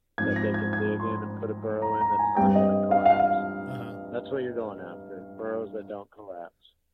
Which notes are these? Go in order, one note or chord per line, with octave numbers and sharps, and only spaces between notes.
G#2 F3 C4 G#6
A#6
G#6
G#6
C6
A#5
A#5
G#5
G2 G3 C4 G5
D#5
F5
F5
F5